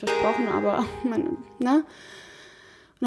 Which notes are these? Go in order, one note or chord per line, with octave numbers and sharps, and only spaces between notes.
G#3 G4 G#4 A#4